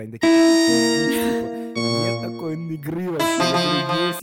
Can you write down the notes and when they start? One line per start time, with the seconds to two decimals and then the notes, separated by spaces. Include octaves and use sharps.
0.23 E4 A#5
0.69 A#3
1.76 A#2 C#6
3.19 E4
3.40 F3
3.54 F3
3.89 F3